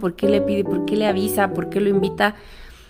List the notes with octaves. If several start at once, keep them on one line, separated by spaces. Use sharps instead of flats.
G2 C#4
E3 G3 D4
G2 F#4
E3 G3
E2 G4
A4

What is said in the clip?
¿Por qué le pide? ¿Por qué le avisa? ¿Por qué lo invita?